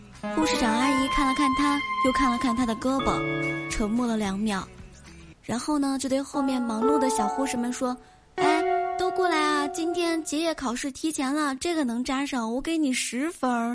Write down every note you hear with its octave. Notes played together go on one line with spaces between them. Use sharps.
G#3
B4
D4
C6
D3 E4 C#5 D#6
C#4
A4
F#5
F#4 F5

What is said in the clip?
护士长阿姨看了看他，又看了看他的胳膊，沉默了两秒，然后呢就对后面忙碌的小护士们说：“哎。”都过来啊！今天结业考试提前了，这个能扎上，我给你十分儿。